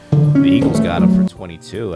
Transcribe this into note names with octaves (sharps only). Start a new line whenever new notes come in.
D3
C#4
D#1
A3
F#3